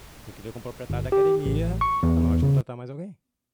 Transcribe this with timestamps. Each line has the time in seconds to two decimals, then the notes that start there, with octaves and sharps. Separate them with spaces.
0.90 G1
1.12 G4
1.46 A1
1.81 C#6
2.03 E2
2.42 C#3